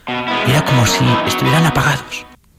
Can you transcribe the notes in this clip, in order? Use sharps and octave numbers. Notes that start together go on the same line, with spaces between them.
B2
G#3 B3 E4
F#2
E3 B3 D#4
F#2
E3 B3 D#4
F#3
B3 D#4 F#4 B4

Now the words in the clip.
Era como si estuvieran apagados.